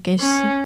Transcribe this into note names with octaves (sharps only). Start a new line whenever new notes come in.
C#4